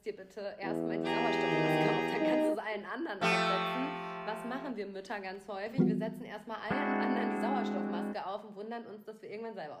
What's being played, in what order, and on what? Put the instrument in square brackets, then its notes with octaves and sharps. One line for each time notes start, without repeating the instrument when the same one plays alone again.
[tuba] E2
[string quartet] G4 G#4 A#5
[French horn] D#3
D#4
[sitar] F3 A3 G4
[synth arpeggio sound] E3 F3 G3 B3 F4 F#4
[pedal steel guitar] G#3 C4 D4 E4 F#4